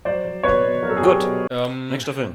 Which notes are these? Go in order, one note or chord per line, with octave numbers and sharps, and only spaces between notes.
F#3 C5 D5
F#3
B2 B4 C#5
B2
F#3 A#4
A4
G#4
F#3 G4 A4
B2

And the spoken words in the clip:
Gut, Ähm, nächster Film.